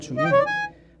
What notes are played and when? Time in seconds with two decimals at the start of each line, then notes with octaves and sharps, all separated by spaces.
0.18 D#5
0.25 G5
0.32 C#5
0.39 D5
0.46 G#5